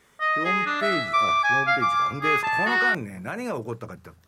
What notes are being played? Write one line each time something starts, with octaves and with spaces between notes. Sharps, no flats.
D#5
G#4
D4
E5
D6
G#5
F5
D6
G#4
A5
F#4